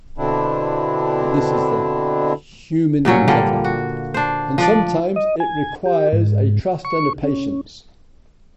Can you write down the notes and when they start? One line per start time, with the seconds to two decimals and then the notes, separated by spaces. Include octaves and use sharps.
0.18 B2 D3 C4 D4 E4
3.05 G2 A#2 F#3 C#4
3.28 D3 F3 G3 A#3
3.64 F#4
4.14 D4 C5
4.58 F3 D4 D5
5.16 D#5
5.40 G#5
5.86 G4
6.13 G#2
6.85 C#6
7.23 C#4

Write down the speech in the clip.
And this is the human endeavour. And sometimes it requires a trust and a patience.